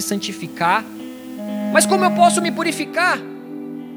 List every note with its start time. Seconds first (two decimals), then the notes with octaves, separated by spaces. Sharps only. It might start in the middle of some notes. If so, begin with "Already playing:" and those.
1.38 G#3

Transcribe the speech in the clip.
santificar. Mas como eu posso me purificar?